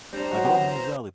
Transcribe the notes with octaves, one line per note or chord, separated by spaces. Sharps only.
G3 D4 C5 A#5
F#3 F#4 D#5
C3 E3 B3